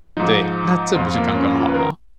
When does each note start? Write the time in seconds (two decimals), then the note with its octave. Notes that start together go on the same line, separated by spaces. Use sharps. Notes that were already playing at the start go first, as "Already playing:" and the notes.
0.17 G#2 F3 D#4
0.95 F2 F3 F4
1.14 A#3
1.35 C#4
1.54 F4
1.68 B4
1.74 D#3 A#4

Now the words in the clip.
对，那这不是刚刚好吗？